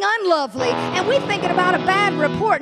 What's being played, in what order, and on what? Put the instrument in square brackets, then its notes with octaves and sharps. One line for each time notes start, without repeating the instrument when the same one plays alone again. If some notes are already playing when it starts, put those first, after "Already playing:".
[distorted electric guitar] B1 E4 [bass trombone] E2
[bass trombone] G1 [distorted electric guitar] E3 F#3
[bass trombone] B1
[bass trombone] B2 [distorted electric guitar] E3